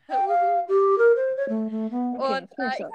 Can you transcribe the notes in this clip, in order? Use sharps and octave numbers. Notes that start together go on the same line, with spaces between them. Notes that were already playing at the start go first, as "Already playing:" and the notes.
G5
F5
G4
A#4
C5
C#5
A3
A3
B3